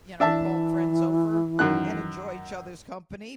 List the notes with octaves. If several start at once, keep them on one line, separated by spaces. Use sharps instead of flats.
E3 D4 E5 A5
F#2 D#3 F#6